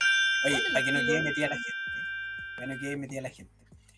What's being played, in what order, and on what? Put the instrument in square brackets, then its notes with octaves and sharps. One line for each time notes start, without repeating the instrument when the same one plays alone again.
[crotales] F6 G6 D7 F7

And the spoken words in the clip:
¿Cuál es Oye, para que no quede metida la gente. Para que no quede metida la gente.